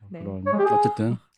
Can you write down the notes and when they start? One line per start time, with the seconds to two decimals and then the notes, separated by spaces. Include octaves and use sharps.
0.47 C#5
0.53 G#3
0.59 G4
0.65 G#4